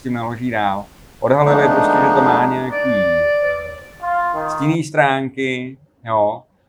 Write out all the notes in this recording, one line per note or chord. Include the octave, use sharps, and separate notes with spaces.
F3 G#3 A3 B3 D4 D#4
D5
F4
D#3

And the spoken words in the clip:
tím naloží dál. Odhalili prostě, že to má nějaký uh, stinný stránky, jo,